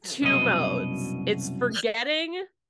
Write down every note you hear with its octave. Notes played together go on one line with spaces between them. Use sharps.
C2 F#2 B2 D#5